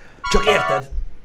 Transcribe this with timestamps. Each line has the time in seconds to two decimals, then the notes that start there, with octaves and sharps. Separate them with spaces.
0.23 B5 C#6 F6
0.47 D5 E5 F#5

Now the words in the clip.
Csak érted?